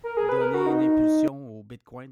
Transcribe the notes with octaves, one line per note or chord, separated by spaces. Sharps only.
A#4
G#4
B4
A#4
F#4
D#4